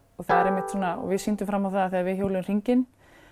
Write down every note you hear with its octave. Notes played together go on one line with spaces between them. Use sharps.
G4 A4 B4 G#5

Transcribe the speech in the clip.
og það er einmitt svona, og við síndum fram á það þegar við hjólum ringin